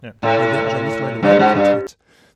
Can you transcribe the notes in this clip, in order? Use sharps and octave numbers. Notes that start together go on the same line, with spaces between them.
A2
G2
G#2
G2